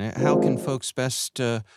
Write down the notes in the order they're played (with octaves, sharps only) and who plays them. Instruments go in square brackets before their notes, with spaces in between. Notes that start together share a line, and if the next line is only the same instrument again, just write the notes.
[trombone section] G#1 G#2 F3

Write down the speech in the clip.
How can folks best uh,